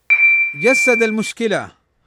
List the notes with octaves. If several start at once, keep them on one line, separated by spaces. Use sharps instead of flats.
D7